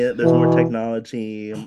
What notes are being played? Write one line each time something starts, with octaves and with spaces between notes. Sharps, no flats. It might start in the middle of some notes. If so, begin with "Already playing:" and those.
B2 E3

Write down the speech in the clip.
There's more technology.